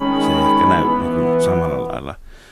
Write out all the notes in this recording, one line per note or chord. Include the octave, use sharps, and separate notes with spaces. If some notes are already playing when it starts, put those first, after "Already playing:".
Already playing: D#3 G#3 C#4 B5
E3 B3